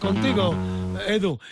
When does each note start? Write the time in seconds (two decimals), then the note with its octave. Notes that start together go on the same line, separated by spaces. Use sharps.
0.04 F#2
0.16 A2
0.28 F#2
0.39 G#2
0.51 F#2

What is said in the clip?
contigo, eh, Edu,